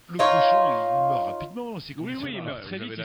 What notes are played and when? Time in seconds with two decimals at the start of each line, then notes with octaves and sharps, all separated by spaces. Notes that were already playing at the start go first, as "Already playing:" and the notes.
0.19 D#4 F4 C#5